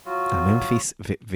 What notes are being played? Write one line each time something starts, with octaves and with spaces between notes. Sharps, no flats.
F#3 F4 F#4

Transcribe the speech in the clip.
על ממפיס, ו-